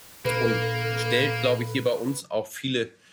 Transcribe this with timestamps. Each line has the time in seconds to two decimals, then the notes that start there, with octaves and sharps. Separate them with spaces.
0.25 A#2 A#3 D4 A4 B4